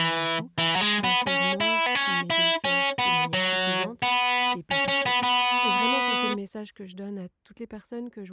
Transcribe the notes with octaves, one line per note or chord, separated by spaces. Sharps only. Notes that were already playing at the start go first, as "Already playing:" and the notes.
Already playing: E3
E3
F#3
G#3
B3
C#4
E4
B3
C#4
E4
C#4
B3
F#3
B3
C#4
C#4
B3
B3